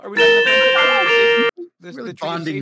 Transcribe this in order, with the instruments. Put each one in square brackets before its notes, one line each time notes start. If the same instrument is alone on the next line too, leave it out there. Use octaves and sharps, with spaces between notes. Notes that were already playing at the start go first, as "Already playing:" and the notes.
[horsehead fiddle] A#4 [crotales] A6 E7 G7
[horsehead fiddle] C5 [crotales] G6 A#6 D7 F7
[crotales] D6 F6 C7 G7
[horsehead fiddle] A#4 [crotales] D6 A6 D7 F7